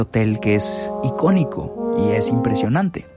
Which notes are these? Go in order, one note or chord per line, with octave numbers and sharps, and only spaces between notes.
F#3 G#3
G#3 A#3
A#3 C4